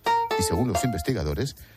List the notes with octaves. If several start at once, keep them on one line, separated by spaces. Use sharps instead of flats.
A#4
A4
F5